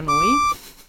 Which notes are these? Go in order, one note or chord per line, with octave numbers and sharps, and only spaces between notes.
D6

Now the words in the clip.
noi.